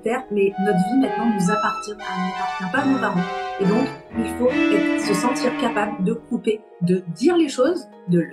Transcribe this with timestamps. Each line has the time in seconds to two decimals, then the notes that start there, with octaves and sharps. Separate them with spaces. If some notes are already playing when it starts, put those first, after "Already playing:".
0.53 F#5
1.04 G4 G#4
1.46 E6
1.99 F#5 G5 B5 C6
2.34 F#5 A5 D6
2.75 B2 G3 E6 A#6
3.15 G4 C5 F#5
3.61 C#3 E3 A4 A5 D7
4.11 E2
4.47 D4 E4
5.01 D#3 D4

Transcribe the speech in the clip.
Terre, mais notre vie maintenant nous appartient, elle n'appartient pas à nos parents. Et donc, il faut être, se sentir capable de couper, de dire les choses, de,